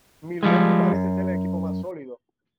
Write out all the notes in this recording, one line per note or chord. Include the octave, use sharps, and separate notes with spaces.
F3 G3 G#3
F#2